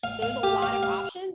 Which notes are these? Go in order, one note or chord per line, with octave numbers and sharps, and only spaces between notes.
F5
F5
G4
F5
F5